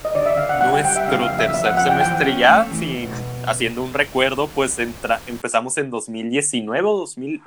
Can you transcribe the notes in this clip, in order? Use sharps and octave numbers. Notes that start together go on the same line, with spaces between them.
D#5
D3 D5
E5
D3 F5
F#5
G3 F#5
G5
G3 G5
E5
C#3 F5
F5
F2
E5
F2 E5
F#5
F3 F#5
G5
E3 G5
C#4
A3
E3
B2